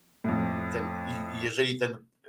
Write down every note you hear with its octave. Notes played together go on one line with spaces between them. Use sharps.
F2 A2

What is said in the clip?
ten, jeżeli ten